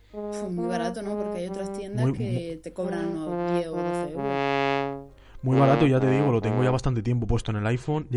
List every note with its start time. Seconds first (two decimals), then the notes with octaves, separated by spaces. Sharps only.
0.14 G#3
0.58 A#3
1.04 G#3
1.48 G3
2.82 G3
3.27 F3
3.72 F3
4.17 C#3
5.52 A#2
5.96 G#2
6.42 G#2